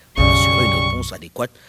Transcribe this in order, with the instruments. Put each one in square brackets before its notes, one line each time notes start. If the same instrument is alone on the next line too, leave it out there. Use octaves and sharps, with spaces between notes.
[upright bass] B1 F#2 [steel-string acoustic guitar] C#3 G3 [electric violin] C#6